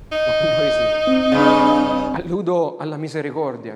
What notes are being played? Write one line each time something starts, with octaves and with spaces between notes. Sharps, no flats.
D#4
C4
G2 C#3